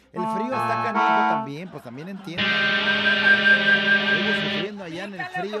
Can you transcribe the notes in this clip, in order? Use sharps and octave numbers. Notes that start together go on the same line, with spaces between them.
A3
A#2 A3 A4 G#5
A3 E4 A#4 F#5
G3 G#3 G6